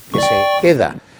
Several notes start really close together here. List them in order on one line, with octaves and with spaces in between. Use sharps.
C#6 D5 G5